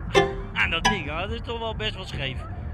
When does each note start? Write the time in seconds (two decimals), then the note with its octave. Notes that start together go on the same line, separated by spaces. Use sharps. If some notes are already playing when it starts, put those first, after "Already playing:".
0.15 F4 G4 C5
0.85 G5 G#5 B5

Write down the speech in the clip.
aan dat ding. Dat is toch wel best wel scheef.